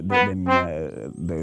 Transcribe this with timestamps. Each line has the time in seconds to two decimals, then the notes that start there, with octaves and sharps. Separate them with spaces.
0.11 B3
0.47 C4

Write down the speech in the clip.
da, da, minha, de